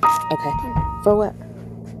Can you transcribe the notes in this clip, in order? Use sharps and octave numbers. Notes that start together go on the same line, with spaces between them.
A#5 D#6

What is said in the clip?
Okay. For what?